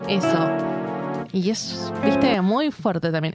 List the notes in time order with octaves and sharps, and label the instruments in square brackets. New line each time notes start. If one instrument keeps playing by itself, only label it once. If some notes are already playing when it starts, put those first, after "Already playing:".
Already playing: [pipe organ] D3 F#3 A#3 C#4
[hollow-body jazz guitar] E4
[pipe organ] G#2 F3 A3 C4
[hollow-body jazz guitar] C#4